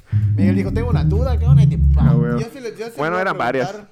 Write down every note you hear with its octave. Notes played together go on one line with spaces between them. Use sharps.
G#2
G3 C#4
E1
D#2 D#3
D#2
C#3 E3
C#2
C#3 E3 A#3